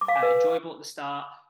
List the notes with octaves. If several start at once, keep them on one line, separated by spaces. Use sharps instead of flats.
D6
F5
G#5
B4